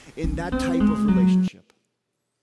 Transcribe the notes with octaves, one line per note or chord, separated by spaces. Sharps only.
C#4
C4
G#3
F#3